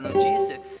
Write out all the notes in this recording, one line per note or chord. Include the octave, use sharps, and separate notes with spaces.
D5
C#5
G4